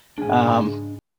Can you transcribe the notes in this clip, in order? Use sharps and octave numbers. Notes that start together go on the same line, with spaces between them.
G#2 C#3 G#3 D4 G#4 G#5